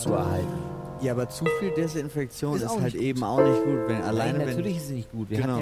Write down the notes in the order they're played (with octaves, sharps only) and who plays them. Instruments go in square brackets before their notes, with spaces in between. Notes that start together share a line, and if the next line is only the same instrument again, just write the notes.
[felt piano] F#1 D#2 F4
[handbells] A#4
[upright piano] E4 A4 C5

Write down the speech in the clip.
zu erhalten. ja, aber zu viel Desinfektion Ist ist, halt eben auch nicht gut, wenn alleine Nein, wenn natürlich ist es nicht gut. Wir Genau. hatten